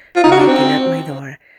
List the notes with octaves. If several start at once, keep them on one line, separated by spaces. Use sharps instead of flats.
F4
D#4
F#4
D4
C4